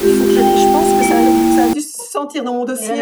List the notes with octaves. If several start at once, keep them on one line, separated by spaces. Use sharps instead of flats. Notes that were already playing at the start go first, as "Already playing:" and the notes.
Already playing: G#3 C4 F4 G4
G5
A#3 E4